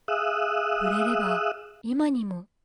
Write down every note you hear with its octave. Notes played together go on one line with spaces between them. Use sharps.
G#4 E5 F5 D#6 E6 F#6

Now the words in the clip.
触れれば今にも